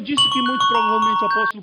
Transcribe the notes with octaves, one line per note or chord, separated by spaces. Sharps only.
C#6 F#7
C#6
F#6
C#6
A#5
A#5
C#6
A#5
G6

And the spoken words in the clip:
disse que muito provavelmente o apóstolo